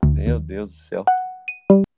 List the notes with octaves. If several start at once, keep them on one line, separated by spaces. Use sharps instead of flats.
D2
D#2
F#5
D#7
G3